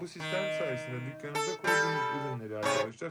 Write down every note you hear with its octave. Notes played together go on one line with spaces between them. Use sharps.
D#3
A4
G3 A4
G#2 C3 C#5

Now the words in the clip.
bu sistem sayesinde dükkanınıza koyduğunuz ürünleri arkadaşlar